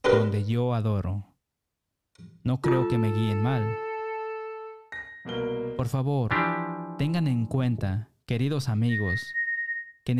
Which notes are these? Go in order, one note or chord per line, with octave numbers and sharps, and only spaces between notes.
B3 D4 G4 A#4 B4
F4 A4 D#6
A#6
C2 B2 A#3 G7
E3 F3 D4 G4
A#6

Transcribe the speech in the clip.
donde yo adoro. No creo que me guíen mal. Por favor, tengan en cuenta, queridos amigos, que en